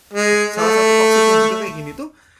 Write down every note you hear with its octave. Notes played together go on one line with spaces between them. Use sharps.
G#3
A3